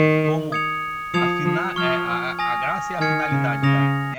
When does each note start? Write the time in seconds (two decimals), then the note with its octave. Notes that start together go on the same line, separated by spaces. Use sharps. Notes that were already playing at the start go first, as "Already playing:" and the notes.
Already playing: D#3
0.52 D#6 G#6 C#7 F7
1.14 F3 D#6 G#6 C#7 F7
1.45 F3
1.76 F3 C#6 F6 G#6 F7
2.39 G#5 D#6 A#6 F7
3.00 D#3 G#5 F6 G#6 C#7
3.32 C#3
3.63 C#3 D#6 A#6 F7